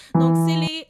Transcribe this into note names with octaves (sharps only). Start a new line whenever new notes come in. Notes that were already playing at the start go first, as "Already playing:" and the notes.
E3